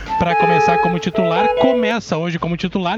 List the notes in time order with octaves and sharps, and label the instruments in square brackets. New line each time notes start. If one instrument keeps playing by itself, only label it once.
[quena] A5
[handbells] A4 [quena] G#5
[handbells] G#4
A4
[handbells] A4 [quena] E5
[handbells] B4 [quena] G#5
[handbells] B4 [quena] E5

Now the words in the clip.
para começar como titular, começa hoje como titular.